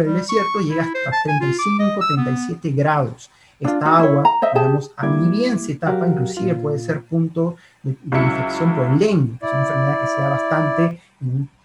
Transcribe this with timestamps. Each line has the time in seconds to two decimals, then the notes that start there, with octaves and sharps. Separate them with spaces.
0.05 G3
0.29 C#6
0.68 E4
0.95 C5
1.12 A5
1.28 G#5
1.41 F4
1.59 D6
1.80 D#5
2.01 E6
2.17 B3
3.64 D4 F4
3.85 D#4 F#4
3.99 E4 C#5
4.25 A#5
4.42 C5 D#5 E5
4.55 G4 G#4 A5
5.03 G3 A#3 E4 D6 G#6
5.87 F#3 F#4 G4 A#4 F5 F#5
6.37 A#2 F4
8.12 C#2 C#3 F#3 E4 C#7
9.42 E4 D5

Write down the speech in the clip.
del desierto llega hasta 35, 37 grados. Esta agua, digamos, ni bien se tapa, inclusive puede ser punto de, infección por el dengue, que es una enfermedad que se da bastante en